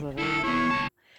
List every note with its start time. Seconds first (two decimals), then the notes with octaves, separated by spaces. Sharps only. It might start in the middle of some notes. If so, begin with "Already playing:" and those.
0.18 E4 A4 A#4
0.44 B3 E4 C#5
0.71 C2 A5